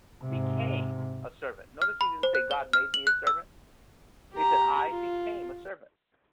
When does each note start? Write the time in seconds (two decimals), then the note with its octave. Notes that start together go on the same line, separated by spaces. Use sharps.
0.24 G#2 C3
1.82 F6
2.01 B5
2.23 C5
2.35 F#6
2.51 G7
2.73 F6
2.94 F#7
3.07 F#6
3.27 E6
4.33 G4 A#5
4.90 F4